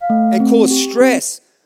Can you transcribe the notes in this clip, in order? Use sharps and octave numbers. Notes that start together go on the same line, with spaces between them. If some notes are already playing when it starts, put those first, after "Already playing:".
Already playing: F5
A3
C4
G4
C4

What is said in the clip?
and cause stress